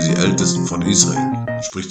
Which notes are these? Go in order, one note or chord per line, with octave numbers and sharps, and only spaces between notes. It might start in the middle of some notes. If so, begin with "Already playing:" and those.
Already playing: D#5
F3
C3
F3
C3
F2
F3
C3
C4 G#5
A#2
A#2 D#5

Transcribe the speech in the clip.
die Ältesten von Israel und sprich